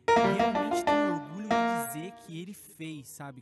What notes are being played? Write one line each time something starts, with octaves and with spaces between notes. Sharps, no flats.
A#4
A#3
G3
A#3
D4
F4
D4
A#3